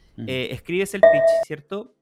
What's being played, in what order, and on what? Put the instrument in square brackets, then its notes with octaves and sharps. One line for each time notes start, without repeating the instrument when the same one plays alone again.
[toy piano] E5